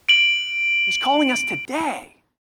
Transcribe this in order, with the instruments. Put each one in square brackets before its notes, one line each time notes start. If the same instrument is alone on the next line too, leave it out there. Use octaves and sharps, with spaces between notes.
[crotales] D7 F#7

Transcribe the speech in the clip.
He's calling us today,